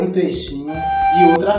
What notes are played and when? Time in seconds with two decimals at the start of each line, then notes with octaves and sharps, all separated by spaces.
0.74 G5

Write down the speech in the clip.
um trechinho de outra